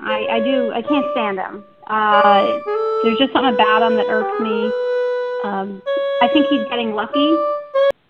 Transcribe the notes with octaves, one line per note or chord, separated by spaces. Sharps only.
C5
C5
C#5
D5
D5
G#4
A4
B4
G4
G#4
A4
A#4
B4
C#5
D5
C#5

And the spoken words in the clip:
I I do. I can't stand him. Uh, there's just something about him that irks me. Um, I think he's getting lucky